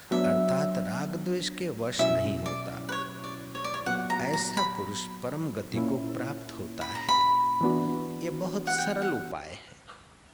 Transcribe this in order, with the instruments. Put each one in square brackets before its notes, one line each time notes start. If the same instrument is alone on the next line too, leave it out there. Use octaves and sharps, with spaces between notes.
[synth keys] F#3 B3 D4 [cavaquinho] E5
[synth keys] B2 F#3 C#4 E4 [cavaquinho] E5
[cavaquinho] D5
B4
C#5
D5
C#5
D5
C#5
[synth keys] A#2 F#3 B3 F#4 [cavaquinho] F#5
[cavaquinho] A#5
A#5
B5
[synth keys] A#2 A#3 C#4 E4
[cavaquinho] B5
A#5
B5
[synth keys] E3 B3 D4 F#4
[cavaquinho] F#5
G5
F#5